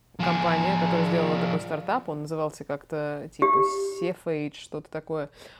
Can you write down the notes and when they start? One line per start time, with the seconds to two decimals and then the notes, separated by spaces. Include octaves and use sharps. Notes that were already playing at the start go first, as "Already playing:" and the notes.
0.20 F3 G#4
3.42 G4